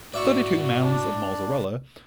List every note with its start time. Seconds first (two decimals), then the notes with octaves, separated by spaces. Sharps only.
0.14 G#2 E4 F#4 D5 E5 C#6
0.83 D4